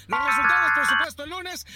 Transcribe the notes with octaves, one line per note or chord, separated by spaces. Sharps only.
A5 C6 C#6 F6 B6 F7
E6 G6 A6 C#7 D#7
D6 F6 F#6 G#6 A6 D#7
F#6 A6 C7
C#6 G6 G#6 F#7